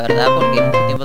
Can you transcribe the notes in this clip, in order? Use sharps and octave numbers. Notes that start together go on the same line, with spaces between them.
C3 A#4
C3 C5
A#3 C5
C3 D5
A#2 C5